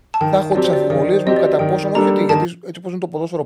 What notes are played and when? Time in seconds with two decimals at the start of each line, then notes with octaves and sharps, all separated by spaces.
0.14 A5
0.21 D#3 G5
0.55 F#3 C4 G4 D5
0.65 C5
0.73 D5
0.90 D#3 D5
1.14 C5
1.25 F#3 C4 G4 D#5
1.36 D5
1.59 D#3 G5
1.95 G3 A#3 D4 A4 A#5
2.29 D#3 A5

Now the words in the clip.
θα έχω τις αμφιβολίες μου κατά πόσον, όχι ότι γιατί έτσι όπως είναι το ποδόσφαιρο